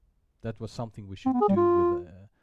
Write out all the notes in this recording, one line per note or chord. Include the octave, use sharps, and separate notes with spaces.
C4
B3
G#4
G3
F4